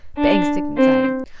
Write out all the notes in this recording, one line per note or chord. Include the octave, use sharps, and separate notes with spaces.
D4
C4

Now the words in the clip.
beängstigend sein.